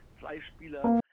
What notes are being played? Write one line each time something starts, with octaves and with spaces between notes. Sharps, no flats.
A#3